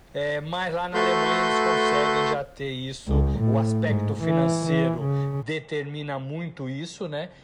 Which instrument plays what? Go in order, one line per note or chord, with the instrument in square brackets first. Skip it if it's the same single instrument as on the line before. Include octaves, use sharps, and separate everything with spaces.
[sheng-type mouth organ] A3 F#4 A4 B4 C6 G6
[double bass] C#2
A2
G#2
E3
E3
C#3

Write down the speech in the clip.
É, mas lá na Alemanha eles conseguem já ter isso. O aspecto financeiro determina muito isso, né?